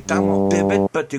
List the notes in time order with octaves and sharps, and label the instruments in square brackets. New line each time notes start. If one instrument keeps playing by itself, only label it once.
[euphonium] G2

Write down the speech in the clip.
тамо девет пати